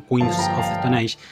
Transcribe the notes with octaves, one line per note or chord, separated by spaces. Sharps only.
G2 D3 F3 A#3 F5 A5
G5 A#5
F5 A5
G5
F5